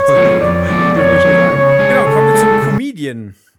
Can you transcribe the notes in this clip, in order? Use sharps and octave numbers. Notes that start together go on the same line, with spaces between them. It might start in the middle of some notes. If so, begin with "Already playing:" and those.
Already playing: C#5
D3 F3 G#3 B3
F2 D5
D3 F3 G#3 B3
F2 C#5
D3 F3 G#3 B3
C#3 C#5
G#3 D4 G#4
C#3 A4
G#3 D4 G#4
C#3